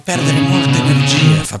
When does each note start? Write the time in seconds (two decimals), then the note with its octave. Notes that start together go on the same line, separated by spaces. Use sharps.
0.15 B2
0.21 C#3
0.37 C#3
0.53 C#3
0.69 B2
0.85 C#3
1.00 C#3
1.11 C#3
1.17 D#3